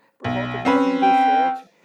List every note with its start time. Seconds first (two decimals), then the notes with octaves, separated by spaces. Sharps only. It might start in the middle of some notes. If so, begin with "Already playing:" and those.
0.24 B1
0.65 C4 C#4 B4
1.02 G5